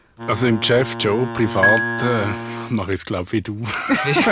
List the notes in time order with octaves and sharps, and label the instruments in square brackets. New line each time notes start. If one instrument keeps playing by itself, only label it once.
[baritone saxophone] A#2
[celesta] G#6